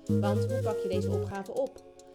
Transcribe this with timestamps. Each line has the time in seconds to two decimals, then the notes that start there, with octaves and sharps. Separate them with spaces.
0.09 G#2 A#4
0.23 C5
0.35 A#4
0.49 C5
0.62 A#4
0.93 G2 G#4
1.02 A#4
1.10 G#4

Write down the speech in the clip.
want hoe pak je deze opgave op?